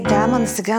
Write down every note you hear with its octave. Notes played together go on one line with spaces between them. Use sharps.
D2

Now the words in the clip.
да, ама сега,